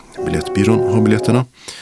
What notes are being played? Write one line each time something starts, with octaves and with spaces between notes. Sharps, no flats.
G3 C4 F4 F#4
F#4
G#3 C4 F4
G#3 C#4 E4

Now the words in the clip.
Biljettbyrån har biljetterna.